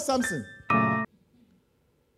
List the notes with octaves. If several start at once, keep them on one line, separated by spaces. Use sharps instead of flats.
G6 A6
F#2 A#2 C#3 A3 A#5 D6 E6 D#7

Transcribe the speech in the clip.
Samson?